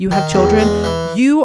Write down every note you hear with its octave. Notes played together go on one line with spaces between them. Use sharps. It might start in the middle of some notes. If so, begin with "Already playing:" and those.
D#3
E2
G#3
E3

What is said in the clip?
you have children, you